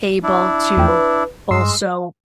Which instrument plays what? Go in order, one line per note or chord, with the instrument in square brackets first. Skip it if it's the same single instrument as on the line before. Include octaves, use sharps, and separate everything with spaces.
[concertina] D4 E4
[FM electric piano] E2 A3 G5
B4
[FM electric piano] G2 C6 C7 [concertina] G#3 E6